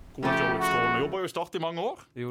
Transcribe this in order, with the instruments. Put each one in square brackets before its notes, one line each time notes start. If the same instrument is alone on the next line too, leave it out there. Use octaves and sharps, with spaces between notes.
[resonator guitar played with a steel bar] C#3 F3 A3 [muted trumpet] G4
[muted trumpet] F#4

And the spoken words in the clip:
Kona til Joey, strålende. Jobber jo i Start i mange år.